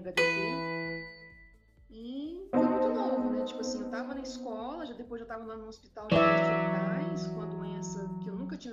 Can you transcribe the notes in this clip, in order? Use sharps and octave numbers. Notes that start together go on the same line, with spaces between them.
E3 B4 B6
B3 C4 D#4 D#5 A5
E3 F#3 E4 B4 D5 E5